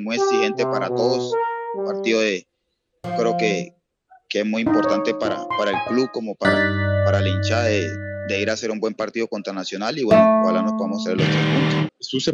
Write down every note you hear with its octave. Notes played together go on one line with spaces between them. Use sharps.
G4
C3
B2
A#4
G3
F3
D#4
C#5
F4
C6
G#5
D#5
G2 D#4 D5 F#6 A6 B6
A3
D#3 G3